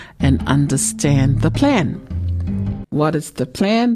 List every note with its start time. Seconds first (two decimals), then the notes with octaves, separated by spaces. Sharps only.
0.20 E2
0.40 A3
1.05 D1
1.54 C3
2.10 F2
2.47 G1
2.66 C3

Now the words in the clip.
and understand the plan. What is the plan?